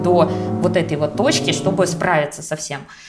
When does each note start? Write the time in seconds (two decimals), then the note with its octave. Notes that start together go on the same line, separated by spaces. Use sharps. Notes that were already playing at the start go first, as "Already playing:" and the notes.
Already playing: G#2 F#3
0.11 F#2
0.29 G#2
0.46 A2
1.15 B2
1.28 C#3
1.40 D3
1.54 D3
1.66 E3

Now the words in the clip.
до вот этой вот точки, чтобы справиться со всем.